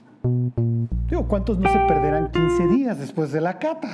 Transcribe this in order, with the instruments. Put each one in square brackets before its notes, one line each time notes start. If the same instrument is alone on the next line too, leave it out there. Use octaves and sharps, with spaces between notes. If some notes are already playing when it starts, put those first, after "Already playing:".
[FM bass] B2
A#2
A#1
[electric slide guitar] G4 G5
F4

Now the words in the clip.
Digo, ¿cuántos no se perderán 15 días después de la cata?